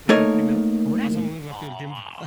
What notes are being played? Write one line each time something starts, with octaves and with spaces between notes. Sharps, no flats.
A3 A#3 D#4 A#4 C#5